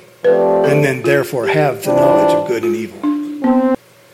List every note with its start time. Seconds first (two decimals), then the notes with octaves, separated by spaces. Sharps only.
0.24 F3 A3 C4 G4 B4 D5
0.64 A4
1.04 F4
1.44 G4
1.84 E3 G3 D4 F4 C5
2.63 F4
3.03 D4
3.43 B3 C4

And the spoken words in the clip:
and then therefore have the knowledge of good and evil.